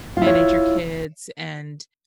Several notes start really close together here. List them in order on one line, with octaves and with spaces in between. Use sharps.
F4 E4 C#5